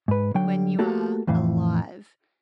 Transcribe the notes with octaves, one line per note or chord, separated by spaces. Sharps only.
G#2 B4
D3 F#3 G5
A3 A#3 F#4 G4 A4
F2 A2 E3 F5